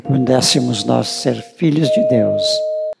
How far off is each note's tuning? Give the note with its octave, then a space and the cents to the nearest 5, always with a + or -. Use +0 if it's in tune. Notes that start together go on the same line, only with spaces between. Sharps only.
A#4 +0 F5 +0
A4 +0 D#5 +0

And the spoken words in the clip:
pudéssemos nós ser filhos de Deus,